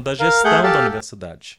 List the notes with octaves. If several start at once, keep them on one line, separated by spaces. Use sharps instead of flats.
A#4 F5
A3 G#4 F#5 G6
G4 A4 F5 A5